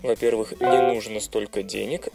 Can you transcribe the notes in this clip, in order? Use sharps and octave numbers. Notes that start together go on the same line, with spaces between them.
F#4 G4 C5 F5 F#5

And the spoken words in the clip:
Во-первых, не нужно столько денег.